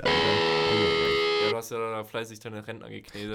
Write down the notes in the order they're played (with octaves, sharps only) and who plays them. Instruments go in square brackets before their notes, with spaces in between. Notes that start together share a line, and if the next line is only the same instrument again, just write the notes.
[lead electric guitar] G#4 B4